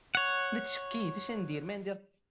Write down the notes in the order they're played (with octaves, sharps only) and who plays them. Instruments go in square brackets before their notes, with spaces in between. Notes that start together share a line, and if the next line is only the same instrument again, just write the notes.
[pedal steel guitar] C#5 F#5